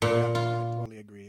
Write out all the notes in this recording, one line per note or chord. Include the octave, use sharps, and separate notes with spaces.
A#2
F4